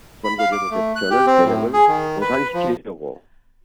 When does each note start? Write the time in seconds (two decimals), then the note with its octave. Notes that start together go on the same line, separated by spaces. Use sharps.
0.24 B5
0.39 F5
0.52 D6
0.71 A3
0.96 F#6
1.10 G4
1.27 C4
1.44 A2
1.73 G#4
1.88 D#3
2.21 B4
2.54 F3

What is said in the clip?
선거제도 개편을 개혁을 무산시키려고